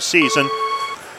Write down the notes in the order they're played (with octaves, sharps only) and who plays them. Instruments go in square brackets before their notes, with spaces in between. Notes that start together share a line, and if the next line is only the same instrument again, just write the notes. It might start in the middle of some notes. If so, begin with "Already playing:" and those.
[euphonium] A4 [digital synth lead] C#6